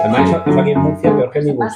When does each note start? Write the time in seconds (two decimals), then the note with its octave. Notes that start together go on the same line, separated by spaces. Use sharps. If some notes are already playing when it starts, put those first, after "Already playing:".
Already playing: E5 G#5
0.17 F#2
0.46 D3 F#3
0.75 F#2
1.04 D3 G#3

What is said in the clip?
Además, eso, eso aquí en Murcia peor que en ¿Qué ningún pasa?